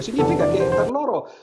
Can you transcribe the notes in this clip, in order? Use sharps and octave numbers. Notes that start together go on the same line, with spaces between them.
F1 E2 D3 A4
D5
C5
C5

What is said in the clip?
Significa che per loro